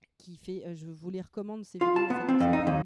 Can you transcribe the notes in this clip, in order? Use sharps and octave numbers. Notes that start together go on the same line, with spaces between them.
F4
A5
B3
C4
F2
D#4
D#2